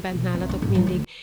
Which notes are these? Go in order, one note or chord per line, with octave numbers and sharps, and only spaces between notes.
B1
C2
D4
G#2
F#3
D2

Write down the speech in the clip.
bent nálatok mindig.